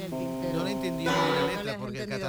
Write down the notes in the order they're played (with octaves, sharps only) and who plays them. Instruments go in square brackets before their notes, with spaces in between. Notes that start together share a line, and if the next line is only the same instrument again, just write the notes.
[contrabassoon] C3
[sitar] F2 B3 B4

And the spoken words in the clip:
el tintero. no le he entendido muy bien la letra, porque el entendido.